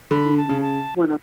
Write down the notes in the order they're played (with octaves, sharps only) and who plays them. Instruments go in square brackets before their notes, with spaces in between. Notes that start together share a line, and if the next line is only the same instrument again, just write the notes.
[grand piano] D3 [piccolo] B5
[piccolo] A5
[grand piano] C#3
[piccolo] A5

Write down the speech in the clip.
Y bueno,